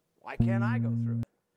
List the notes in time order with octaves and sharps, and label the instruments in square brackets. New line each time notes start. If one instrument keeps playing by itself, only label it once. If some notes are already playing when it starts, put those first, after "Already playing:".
[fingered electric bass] A#2 A#3